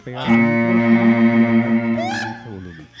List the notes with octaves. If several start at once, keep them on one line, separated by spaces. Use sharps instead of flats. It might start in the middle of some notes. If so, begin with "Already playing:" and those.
A#2